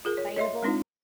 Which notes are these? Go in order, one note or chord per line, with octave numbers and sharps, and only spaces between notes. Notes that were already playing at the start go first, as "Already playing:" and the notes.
F4 G#4 A#4
C#5
C#5 D#5 E5 C6
G#3 C4 D4 D#4 F4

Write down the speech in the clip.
available.